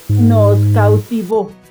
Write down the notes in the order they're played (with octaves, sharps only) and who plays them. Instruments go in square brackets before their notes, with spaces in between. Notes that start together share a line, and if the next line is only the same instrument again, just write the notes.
[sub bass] G#2